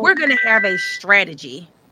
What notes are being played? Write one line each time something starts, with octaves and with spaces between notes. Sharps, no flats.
A#6
B6
G6
G6
B6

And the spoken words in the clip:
We're going to have a strategy.